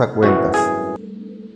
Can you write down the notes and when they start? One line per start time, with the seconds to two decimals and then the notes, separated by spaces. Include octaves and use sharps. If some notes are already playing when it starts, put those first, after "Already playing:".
0.23 G#1 F#2 E3 F#4
0.54 G#4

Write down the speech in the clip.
a cuentas,